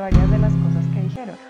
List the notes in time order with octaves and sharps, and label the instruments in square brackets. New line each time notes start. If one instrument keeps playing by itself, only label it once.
[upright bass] C3 E3